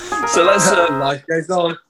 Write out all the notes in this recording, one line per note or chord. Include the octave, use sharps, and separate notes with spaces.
G#4
A#4
E5
C5